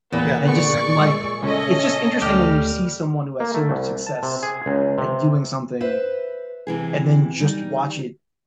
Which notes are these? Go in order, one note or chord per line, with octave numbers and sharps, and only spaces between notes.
E2 A#2 B3
D3 B3 G#4 D5 C#6
G#3 E5
C#2 C#4 A4 C#5 D#5 E5 G#5
D2 G3 A3 G4 F6
A#3
A3
C2
A5
C3
G#4
C#2
C3
B4 C5 E5
C3 E3 G#4
G3 D#4